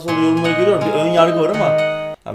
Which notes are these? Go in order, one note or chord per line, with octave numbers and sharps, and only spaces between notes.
A#2 G#5 C6
G#5
D#4 F#5 A#5
G#3 F5 G#5
D#4
D#3 D#5 F#5
D#5 F#5